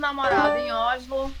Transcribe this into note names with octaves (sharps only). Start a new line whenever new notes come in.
C#5
G4
D4
D5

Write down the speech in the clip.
namorado em Oslo,